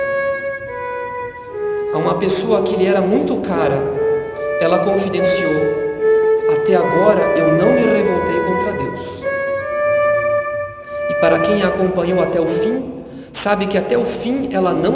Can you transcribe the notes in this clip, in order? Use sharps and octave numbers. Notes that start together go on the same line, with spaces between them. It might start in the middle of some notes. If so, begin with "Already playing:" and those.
Already playing: C#5
B4
G#4
F#4
G#4
A4
D5
C#5
A4
A4
A4
B4
D5
C#5
B4
C#5
D5
D5
C#5
A4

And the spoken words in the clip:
A uma pessoa que lhe era muito cara, ela confidenciou: Até agora eu não me revoltei contra Deus. E para quem a acompanhou até o fim, sabe que até o fim ela não